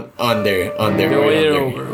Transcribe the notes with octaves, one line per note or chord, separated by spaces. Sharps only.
D5
A2 C3 D#3 D5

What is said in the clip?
under, under. Yo voy